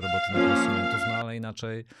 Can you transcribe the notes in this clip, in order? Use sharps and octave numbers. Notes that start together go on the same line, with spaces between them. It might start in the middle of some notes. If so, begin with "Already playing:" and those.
Already playing: F5
F3 A#3 C#4 F5
F5